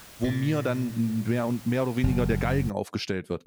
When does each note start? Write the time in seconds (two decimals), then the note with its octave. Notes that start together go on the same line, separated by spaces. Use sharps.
0.24 A#2
2.03 F#1